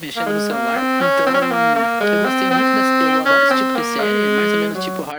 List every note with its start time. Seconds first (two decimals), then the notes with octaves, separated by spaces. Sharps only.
0.17 A#3
0.26 G#3
0.51 A#3
0.76 C4
1.01 C#4
1.27 C4
1.34 C#4
1.42 C4
1.51 A#3
1.76 A#3
2.01 G#3
2.25 C4
2.51 C4
3.26 C#4
3.51 C4
3.76 A#3
4.00 G#3
4.75 F#3